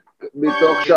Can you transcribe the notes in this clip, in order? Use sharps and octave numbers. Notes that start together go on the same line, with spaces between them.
D4 G4 C#5 C#6 G6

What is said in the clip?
Betor